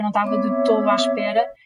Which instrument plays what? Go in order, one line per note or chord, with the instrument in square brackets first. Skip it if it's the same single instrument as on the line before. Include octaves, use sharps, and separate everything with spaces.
[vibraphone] B3 C4 D6 [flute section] C#5 E5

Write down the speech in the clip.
eu não estava de todo à espera